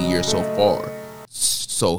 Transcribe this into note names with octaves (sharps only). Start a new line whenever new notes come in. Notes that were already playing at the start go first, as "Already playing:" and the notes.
Already playing: C#3 F#3 D#5
A3